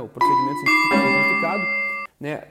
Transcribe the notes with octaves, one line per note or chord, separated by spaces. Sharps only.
D4 F4 B5
D#4 D6 C7
G3 G#3 C#4